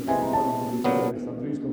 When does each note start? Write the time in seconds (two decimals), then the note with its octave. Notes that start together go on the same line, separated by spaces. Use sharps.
0.07 C3 E3 G#3 C4 G#5
0.21 A#5
0.33 A5
0.84 A#2 F#3 B3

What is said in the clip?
kto spalił Bibliotekę Aleksandryjską,